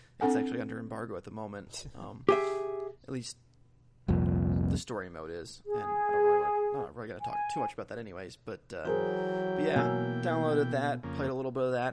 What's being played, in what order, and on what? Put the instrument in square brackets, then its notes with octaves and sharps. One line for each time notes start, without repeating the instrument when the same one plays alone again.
[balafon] C4 D4 A4 F#5 G#5
[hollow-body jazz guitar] G4 G#4 E5
[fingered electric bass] F1 C2 F2 A#2
[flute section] G#4
G#5
[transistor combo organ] E3 G5 [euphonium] F#3 [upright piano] G#4 A#4 C5
[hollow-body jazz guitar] B2 A#3 [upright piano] G#5 E6
[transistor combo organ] F2 C#3 A#3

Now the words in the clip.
it's actually under embargo at the moment. Um, at least the story mode is, and I don't really want to. I'm not really going to talk too much about that, anyways. But uh, but yeah, downloaded that, played a little bit of that.